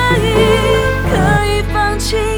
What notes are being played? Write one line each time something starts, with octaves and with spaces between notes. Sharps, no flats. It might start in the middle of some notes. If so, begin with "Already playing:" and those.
F3
G3 A3 C5
G6
C#2 D3 F3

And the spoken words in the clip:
以，可以放弃